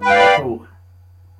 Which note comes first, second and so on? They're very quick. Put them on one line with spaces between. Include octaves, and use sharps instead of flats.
B4 G5 F5 D5 B5